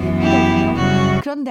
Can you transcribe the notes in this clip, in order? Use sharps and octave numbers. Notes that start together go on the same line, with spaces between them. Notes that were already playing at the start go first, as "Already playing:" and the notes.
Already playing: F#2 E3 B3
E4 G4
F#2 C#3 G3 F#4